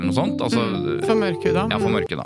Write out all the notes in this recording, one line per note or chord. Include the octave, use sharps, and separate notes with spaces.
G2 E3 C4
C4
D4
G2 D3 F4
G4
A4
F2 C3 E3 A4
G4